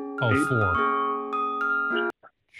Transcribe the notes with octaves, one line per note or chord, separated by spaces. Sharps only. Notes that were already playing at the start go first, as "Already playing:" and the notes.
Already playing: C#4 G#4
F6
D#6
F6
D#6
A#3 C#4 G#4 C#6
D#6
F6
A#3 F4 G#4